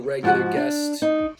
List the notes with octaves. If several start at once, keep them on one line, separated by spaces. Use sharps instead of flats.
G#2 F3 F#4 A#4 F#5
D4
D#4